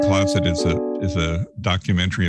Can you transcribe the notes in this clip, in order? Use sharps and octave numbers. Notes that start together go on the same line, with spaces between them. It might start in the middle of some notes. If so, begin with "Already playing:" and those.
Already playing: D4 D5
B3 F#4 A4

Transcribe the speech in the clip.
closet is a is a documentary